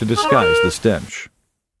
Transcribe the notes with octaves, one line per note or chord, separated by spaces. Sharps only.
G#4
D#4
C#5
D5
A#4